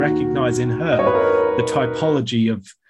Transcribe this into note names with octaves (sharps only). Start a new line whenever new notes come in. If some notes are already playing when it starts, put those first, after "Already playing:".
Already playing: D#2 D#3 F#4
D#5
C#5
B4
A#4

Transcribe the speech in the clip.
recognize in her the typology of